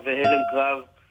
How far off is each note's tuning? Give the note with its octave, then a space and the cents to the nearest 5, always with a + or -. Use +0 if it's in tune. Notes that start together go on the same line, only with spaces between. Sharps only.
F5 -30